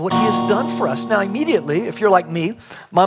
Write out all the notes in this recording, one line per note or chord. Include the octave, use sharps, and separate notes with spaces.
A#2 D#3 D#4 F#4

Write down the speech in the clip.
what he has done for us? Now, immediately, if you're like me, my